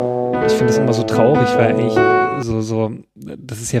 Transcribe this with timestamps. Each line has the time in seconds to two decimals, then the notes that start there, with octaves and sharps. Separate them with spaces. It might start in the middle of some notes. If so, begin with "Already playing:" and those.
Already playing: B2
0.33 B3
0.42 A3
0.59 A3
0.74 A2
1.14 B3
1.34 B3
1.55 A2
1.96 F#4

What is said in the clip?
Und ich finde das immer so traurig, weil eigentlich äh, so so das ist ja